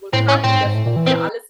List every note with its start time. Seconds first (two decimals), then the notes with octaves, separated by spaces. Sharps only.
0.13 A2 C4
0.28 C#4
0.44 A2 C4
0.54 G#2
0.65 G#2
0.75 A2
0.86 A#2
0.96 E3
1.07 C4